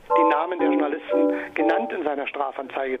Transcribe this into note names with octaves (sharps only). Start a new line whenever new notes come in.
B4 D5 A5 C6
D4 F#4 C5
D4 F#4 B4 D5
E4 A4 D5 G5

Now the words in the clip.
die Namen der Journalisten genannt in seiner Strafanzeige.